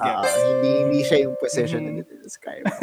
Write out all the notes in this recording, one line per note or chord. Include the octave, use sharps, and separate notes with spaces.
C5 D5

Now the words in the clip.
ah, hindi, hindi Mhm. siya yung position Mhm. na describe mo.